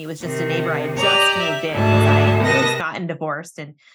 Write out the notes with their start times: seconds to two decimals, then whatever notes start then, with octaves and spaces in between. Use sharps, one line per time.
0.21 C3 D#3
0.96 G4 D5 D#5 A#5
1.39 E5
1.71 D2 G#2 D4 E5 A5
2.41 C3 A#4 B4 D#5 A5 A#6